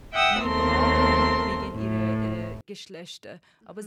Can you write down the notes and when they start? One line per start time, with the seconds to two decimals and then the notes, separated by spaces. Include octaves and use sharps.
0.12 E5 F#5 G5 D#6 E6
0.44 D#2 A3 B3 C4 A#4 C6
1.73 A2